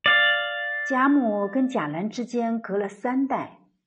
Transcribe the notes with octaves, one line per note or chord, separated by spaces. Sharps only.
D5 F5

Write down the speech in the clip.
贾母跟贾兰之间隔了三代，